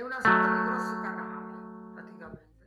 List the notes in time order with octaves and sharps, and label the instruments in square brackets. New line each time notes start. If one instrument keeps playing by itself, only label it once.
[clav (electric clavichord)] F#3 A3